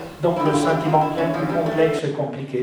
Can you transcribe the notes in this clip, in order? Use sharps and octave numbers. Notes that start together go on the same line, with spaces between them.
G2 D3 E4
G4
F4
G4
F2 D3 F4
E4
C#4
F2 D3 F3
G3
A3
D3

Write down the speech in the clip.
donc un sentiment bien plus complexe et compliqué.